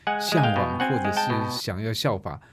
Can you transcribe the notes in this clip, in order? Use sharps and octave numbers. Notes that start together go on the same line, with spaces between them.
G#3 F#5 G#5
G#3
G#5
F5 G5
B2
C4 F#5 G#5
G#3
G5 A5
B2